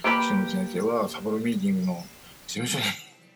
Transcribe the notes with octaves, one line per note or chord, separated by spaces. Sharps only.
A#3 G4 B4 C#5 B5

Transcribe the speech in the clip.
岸本先生は札幌ミーティングの事務所に